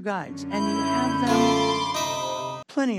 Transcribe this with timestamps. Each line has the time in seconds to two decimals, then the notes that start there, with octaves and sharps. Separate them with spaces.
0.17 F#2 D3 C#4
0.51 E4 B5 G6
1.27 A3 F4 C6 D6
1.95 C3 D#4 E5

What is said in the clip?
guides, and you have them, plenty